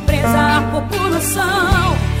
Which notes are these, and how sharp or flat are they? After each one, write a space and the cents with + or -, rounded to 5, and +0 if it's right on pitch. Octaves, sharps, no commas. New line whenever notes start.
A#3 -15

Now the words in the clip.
presa a população.